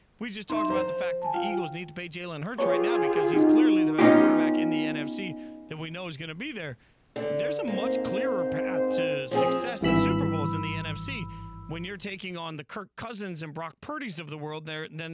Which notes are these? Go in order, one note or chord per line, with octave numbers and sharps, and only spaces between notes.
D#4 E5 C6
F3 C5 A#5
G#5 A5
F4 F5 G5
F4 G4 G#4 B4 C#5
D#4 F#4
B3 C#4 D#4 F4 G4
D3
G#2 A#3 C4 C5
F3 C4 G#4
G#1 G2 E3 B5 E6